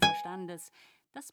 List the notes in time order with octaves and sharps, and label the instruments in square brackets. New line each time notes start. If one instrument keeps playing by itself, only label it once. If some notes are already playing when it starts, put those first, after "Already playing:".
[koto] G#5